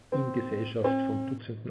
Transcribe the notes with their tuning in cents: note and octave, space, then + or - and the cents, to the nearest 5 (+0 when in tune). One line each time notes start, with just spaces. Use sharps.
C4 -10
C4 +40